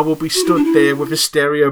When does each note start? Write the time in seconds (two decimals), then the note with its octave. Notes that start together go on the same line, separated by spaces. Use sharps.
0.35 F#4
0.44 E4
0.55 D4
0.65 E4